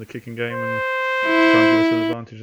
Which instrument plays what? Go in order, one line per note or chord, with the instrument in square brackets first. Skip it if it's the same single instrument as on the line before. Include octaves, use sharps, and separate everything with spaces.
[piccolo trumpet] C5
[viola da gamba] E4